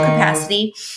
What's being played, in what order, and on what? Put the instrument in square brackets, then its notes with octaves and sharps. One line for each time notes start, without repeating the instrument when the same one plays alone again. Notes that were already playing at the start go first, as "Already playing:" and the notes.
Already playing: [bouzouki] D#3 D#4